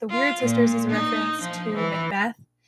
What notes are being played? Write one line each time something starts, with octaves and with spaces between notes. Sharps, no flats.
F4
A#2
D#4
F3
E3